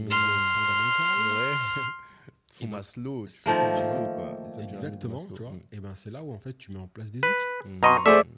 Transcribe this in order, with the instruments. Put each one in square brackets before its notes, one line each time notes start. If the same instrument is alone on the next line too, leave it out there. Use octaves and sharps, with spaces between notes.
[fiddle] C6 F6
[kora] D#3 F3 A3 A#3
[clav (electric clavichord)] B4
[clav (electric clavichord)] B2 D#5 [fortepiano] A#5 C6 C#6
[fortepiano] A3 G#4 C5 [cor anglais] D5 [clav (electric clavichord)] E5